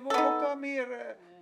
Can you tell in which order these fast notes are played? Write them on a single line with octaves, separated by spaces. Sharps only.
A4 B3 D#4